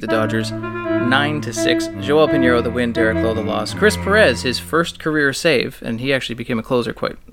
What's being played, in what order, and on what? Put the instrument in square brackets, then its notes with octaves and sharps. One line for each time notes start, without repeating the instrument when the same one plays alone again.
[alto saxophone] E4
[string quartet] A2 [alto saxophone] D4
[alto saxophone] E4
F4
F4
[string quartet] A2 [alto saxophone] E4
[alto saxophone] F4
E4
[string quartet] G2
[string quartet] F2 [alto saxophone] E4
[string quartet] F2 [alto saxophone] E4
[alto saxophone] E4
[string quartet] G2
F2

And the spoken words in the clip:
the Dodgers nine to six. Joel Piñeiro the win, Derek Lowe the loss. Chris Perez his first career save, and he actually became a closer quite